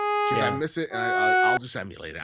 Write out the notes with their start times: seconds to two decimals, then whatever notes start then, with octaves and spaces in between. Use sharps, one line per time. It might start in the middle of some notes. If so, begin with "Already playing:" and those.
Already playing: G#4
0.93 F#4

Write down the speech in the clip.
because Yeah. I miss it, and I, I I'll just emulate it.